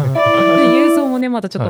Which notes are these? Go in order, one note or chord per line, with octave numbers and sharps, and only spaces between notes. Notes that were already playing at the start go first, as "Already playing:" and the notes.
E4 D5